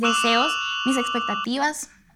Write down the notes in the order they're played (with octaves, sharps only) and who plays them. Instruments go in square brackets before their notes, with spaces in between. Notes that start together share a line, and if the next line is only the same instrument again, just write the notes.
[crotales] C#6 D6 E6 F#6 E7 F7